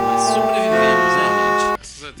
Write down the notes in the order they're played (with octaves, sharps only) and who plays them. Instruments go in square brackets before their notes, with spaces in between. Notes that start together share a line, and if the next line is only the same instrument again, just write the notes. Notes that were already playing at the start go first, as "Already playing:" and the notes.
Already playing: [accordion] A#2 G4
A3
F3 F#4
G#3